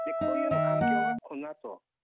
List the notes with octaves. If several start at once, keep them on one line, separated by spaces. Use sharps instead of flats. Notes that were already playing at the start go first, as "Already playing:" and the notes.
Already playing: E5
D#4
D#3 E5
A#3 F#5